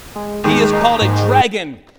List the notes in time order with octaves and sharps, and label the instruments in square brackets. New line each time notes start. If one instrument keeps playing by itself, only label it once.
[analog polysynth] G#3
[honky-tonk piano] D#2 D#3 [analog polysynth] G#3
[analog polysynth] D#4
G#2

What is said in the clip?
He is called a dragon